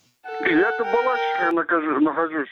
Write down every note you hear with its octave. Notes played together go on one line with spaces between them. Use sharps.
A4 F#5
F#5
A#4 G5
A#4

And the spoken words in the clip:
Я-то Балачеве нахожусь.